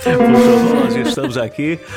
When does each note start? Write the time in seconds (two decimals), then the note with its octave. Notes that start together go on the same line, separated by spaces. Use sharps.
0.06 B3
0.20 A#3
0.33 B3